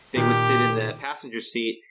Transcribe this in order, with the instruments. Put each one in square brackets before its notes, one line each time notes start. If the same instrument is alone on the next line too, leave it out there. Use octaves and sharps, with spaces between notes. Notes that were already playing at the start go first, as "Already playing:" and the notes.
[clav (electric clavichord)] A#2 D#3 [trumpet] G4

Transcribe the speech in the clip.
They would sit in the passenger seat.